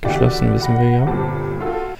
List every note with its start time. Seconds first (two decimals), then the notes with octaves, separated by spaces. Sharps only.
0.04 D3 E3 F#4 G4 D5
0.60 F#5 B5 A#6
1.06 G1 A#2 G3 C4 A5
1.60 F4 F#4 A4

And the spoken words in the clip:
geschlossen, wissen wir ja.